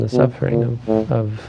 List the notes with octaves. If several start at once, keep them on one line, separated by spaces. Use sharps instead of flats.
B2
A#2
A2